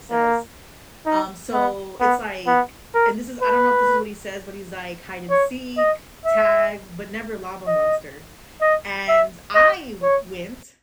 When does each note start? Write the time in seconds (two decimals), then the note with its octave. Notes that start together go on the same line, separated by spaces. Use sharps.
0.11 A#3
1.06 D#4
1.53 B3
2.00 B3
2.47 B3
2.94 A#4
3.41 B4
5.30 C#5
5.77 D#5
6.25 E5
7.67 D#5
8.61 D#5
9.08 E5
9.55 D#5
10.02 C#5